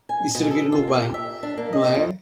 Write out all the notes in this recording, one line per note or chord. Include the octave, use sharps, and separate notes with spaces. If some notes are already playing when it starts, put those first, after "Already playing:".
G#5
B2
A4
F4
A#3
G4
E5
D4
A#3
D#5
F2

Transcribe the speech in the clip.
e servir no bem, não é?